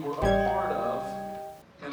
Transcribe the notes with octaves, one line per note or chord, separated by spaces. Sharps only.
A1 G3 G4 D#5 G5 G#6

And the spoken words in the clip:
were a part of in